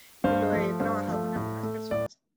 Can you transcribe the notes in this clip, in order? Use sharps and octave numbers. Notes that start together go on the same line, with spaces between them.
G2 C5 F5
F3 A3
G2 C5 F5
F3 A3
A2
A3
A2 D5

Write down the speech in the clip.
y lo he trabajado con algunas personas,